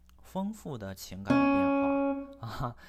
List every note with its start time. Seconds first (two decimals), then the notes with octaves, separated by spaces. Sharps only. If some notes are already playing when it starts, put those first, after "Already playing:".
1.30 C#4